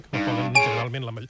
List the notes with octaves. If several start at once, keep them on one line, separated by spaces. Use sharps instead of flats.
G2 D#4
F4 G#4 C#5 G#5 D7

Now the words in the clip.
que poden generalment, la,